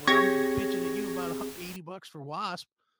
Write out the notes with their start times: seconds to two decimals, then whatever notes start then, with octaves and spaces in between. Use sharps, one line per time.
0.07 C4 G4 G#4 C#5 C#6 G#6 A#6